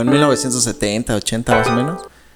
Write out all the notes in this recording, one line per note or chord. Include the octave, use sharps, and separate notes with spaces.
D4 A4
A4 B4 C5 E5 F#5 G5
G4 D#6